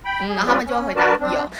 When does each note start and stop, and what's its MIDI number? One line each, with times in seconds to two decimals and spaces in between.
0.05 0.26 79
0.05 0.26 83
0.28 0.45 68
0.47 0.58 55
0.47 0.58 60
0.47 0.58 61
0.47 0.58 65
0.47 0.58 71
0.47 0.58 74
0.66 0.93 61
0.96 1.15 62
0.96 1.15 66
0.96 1.15 70
0.96 1.15 71
0.96 1.15 74
0.96 1.15 81
1.20 1.45 60
1.20 1.45 62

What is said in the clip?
然后他们就会回答有。